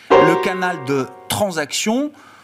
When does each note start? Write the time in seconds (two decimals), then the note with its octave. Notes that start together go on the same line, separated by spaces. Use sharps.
0.10 F#4 G4 A#4 C5 C#5 A#5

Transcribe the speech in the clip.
le canal de transaction